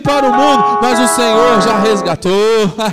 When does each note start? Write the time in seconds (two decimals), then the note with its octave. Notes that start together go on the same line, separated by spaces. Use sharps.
0.06 G#4
0.32 F#4 F#5
0.91 E4 B5
1.33 D3 F#3
1.56 C3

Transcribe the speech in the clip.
para o mundo, mas o Senhor já resgatou.